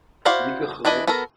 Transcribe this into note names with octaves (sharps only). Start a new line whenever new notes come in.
E4 F#4 C5 D5 F5
E3 D4 E4 B4 D#5
B3 F#4 A4 A#4